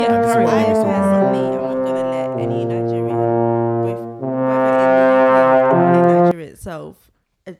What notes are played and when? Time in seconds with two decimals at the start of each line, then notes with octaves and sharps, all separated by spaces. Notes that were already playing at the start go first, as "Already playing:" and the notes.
Already playing: A#3
0.48 A3
0.85 G3
1.23 C3
1.61 C3
2.35 A#2
3.10 A#2
4.22 C3
5.72 F3